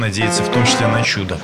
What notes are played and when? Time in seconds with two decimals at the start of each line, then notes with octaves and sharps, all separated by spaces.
0.21 F3
0.36 G#3
0.52 B3
0.66 C4
0.83 D4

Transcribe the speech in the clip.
надеяться, в том числе на чудо.